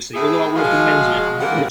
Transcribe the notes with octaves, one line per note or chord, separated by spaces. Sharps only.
A2 C3 E4 G#4
F3 G#3 F4 F#4 G#4
G3 A#3 C4 F#5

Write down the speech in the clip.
see. Although I worked in menswear, I'm a little bit